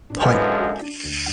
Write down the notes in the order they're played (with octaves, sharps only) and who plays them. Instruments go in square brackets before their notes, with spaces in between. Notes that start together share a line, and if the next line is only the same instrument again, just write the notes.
[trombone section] F#2 D3 F3 G#3 B3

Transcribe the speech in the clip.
はい。